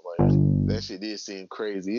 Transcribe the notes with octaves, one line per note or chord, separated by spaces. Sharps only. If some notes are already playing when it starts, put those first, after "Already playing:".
G1